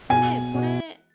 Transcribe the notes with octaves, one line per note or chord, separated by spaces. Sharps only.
B2 G#5
B2